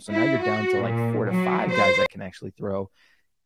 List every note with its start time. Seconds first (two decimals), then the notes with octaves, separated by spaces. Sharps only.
0.10 E4
0.42 F#4
0.80 A#2
1.28 F#3
1.71 C5